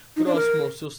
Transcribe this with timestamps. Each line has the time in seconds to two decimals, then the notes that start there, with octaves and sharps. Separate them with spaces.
0.16 D#4
0.26 D4
0.35 A#4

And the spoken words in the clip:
próximo aos seus